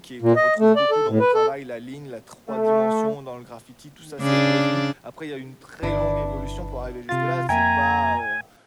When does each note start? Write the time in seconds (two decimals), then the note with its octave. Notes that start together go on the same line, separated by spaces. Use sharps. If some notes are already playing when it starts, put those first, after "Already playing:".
0.22 A#2
0.36 D#5
0.58 A3
0.76 D5
0.91 A4
1.08 A2
1.20 B4
1.34 A4
2.49 A3
4.20 C#3 D4 D5
5.83 G1 D4 E4 B4
7.09 C3 F4 A6
7.49 F2 A#3 E5 G5 G#5 A#5